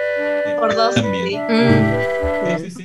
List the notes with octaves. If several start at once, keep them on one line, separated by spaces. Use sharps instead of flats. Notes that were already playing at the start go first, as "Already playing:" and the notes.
Already playing: B4 D5
D4
D4
G4
B4
D4 E5
G4
B4
D4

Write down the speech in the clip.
Eh, Por dos. También. sí. Mm. Mm, Sí, sí, sí.